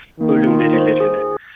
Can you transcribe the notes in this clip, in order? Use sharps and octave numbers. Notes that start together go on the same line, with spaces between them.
D#3 A#3
F4
C5
G#4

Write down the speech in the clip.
ölüm verilerini.